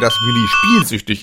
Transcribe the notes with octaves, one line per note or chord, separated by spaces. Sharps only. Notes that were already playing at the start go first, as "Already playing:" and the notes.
Already playing: C#6 F#6
G7
D6 F#6 E7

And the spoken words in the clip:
dass Willi spielsüchtig